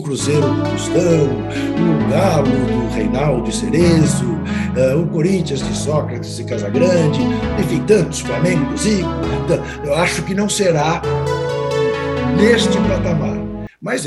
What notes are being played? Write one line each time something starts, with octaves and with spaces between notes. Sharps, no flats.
G#1 G#2 E3 C#4
E4
D4
F#4
E4
G#4
C#4
A3
A1 A2 E3 G#3
A3
B3
A3
E2 C#3 E3 F#3
G#3
G#3
G#1 G#2 E3
G#3
B3
A3
B3
D2 C#3 E3 B3
B3
C#4
D4
D4
E4
C#2 B2 G#4
E2 C#3 E3 A4
B4
C#5
A4
C#4
B3
G#3
F#3
A3
A1 G#2 E3 G#3